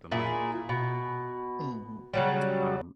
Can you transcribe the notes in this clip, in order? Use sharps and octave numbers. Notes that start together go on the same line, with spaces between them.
A#2 E4 G#4
B2
C#3 F#3 G3